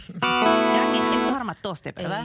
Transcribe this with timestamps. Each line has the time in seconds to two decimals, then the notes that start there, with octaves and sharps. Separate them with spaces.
0.23 B3 F#4 D6 F6
0.42 A3 E4